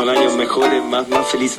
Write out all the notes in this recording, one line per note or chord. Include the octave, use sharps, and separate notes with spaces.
C#4 E4 C#5 D5
D#4 F4 F#4 F#5
A4 B4 D5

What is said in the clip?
de los años mejores, más, más felices,